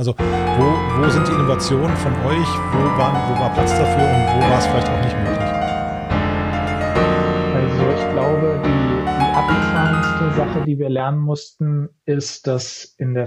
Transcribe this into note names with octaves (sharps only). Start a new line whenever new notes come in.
F1 F2 F3 A#3
F#5
G#5
B5
B5
D6
G#1 F#2 F3 B3 F6
D#6
D6
F1 F2 D3
B5
D6
B5
G#1 F#2 D3 G#3 B3 A#5
D6
B5
G#5
F#5
G#5
F1 F2 F3 A#3 F#5
F5
F5
F#5
F#5
G#5
D#2 D3 G#3 B3 G#5
F#5
F5
D#5
F5
A#1 G#2 D#3 D#5
F5
F5
F#5
F5
F1 F2 D3 G#3
F5
F5
D#5
F2 D3 F#3 A#3 D#5
F#2 D3 F#3 A#3 F5
D#5
F5
F5
D#5
D2 D3 F#3
F#5
G#5
B5
F2 D#3 G#3 F6
F6
F#6
F6
D#6
F6
B1 A#2 F#3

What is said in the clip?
Also wo, wo sind die Innovationen von euch? Wo, waren, wo war Platz dafür und wo war es vielleicht auch nicht möglich? Also ich glaube, die, die abgefahrenste Sache, die wir lernen mussten, ist, dass in der